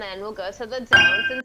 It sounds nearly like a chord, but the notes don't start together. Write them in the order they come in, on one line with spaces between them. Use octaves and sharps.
G6 F7 D#7